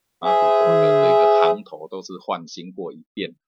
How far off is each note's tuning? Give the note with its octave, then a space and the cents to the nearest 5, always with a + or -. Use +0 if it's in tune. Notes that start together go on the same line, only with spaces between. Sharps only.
G#4 +0 C5 -35 E5 +0